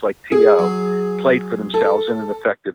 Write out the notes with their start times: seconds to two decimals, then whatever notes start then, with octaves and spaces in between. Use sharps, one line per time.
0.32 G#4
0.59 F#3
1.74 A4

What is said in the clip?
like T.O., played for themselves and it affected